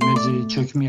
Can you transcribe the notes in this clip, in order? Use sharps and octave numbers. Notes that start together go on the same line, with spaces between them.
A3 C6
D5